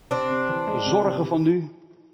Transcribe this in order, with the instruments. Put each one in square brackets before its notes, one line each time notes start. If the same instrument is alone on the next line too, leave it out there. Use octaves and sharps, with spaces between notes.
[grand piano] C3 [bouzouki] C4 D4
[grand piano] C3
E3
G#3
C3
C3
E3